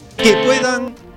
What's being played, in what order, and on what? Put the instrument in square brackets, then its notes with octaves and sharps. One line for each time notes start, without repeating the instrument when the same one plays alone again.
[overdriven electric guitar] D3 A3 [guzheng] C4 [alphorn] A4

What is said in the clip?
que puedan